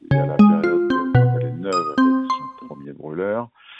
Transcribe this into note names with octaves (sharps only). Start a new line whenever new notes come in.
C#3
G#3
F4
C4
B2
D#6
C4
C6